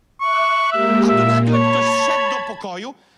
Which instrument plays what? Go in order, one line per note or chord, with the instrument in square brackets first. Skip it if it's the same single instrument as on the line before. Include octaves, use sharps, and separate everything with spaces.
[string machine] E5 D6 F#6 [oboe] C#6
[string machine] G#3 A#3 G4 [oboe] E5
[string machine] A#2 A#3 [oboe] E5
[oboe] C#5 [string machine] A5 B5 G#6